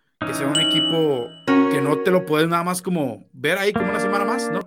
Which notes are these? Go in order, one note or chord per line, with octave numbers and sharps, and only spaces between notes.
E3 C#4 D#4
F#7
C#4 F#4 A#4
A#3 D4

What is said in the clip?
que sea un equipo que no te lo puedes nada más como ver ahí como una semana más, ¿no?